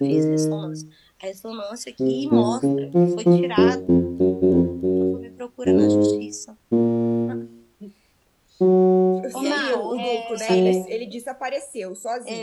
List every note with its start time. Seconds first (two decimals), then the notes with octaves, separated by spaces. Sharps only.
0.01 C#3
0.11 D#3
2.00 C3
2.32 A#2
2.63 C#3
2.95 F3
3.26 F3
3.57 F#2
3.89 F2
4.20 F#2
4.42 F#2
4.51 F2
4.83 F#2
5.66 F#2
5.78 G#2
6.72 A#2
8.61 F#3
10.49 F#3